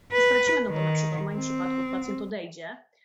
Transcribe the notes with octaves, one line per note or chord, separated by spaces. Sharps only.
B4
D#3
C4